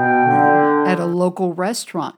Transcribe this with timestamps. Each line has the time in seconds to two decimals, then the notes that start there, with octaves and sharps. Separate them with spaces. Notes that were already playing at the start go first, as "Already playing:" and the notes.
Already playing: B2 G5
0.26 D3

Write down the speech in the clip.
Ooh. at a local restaurant.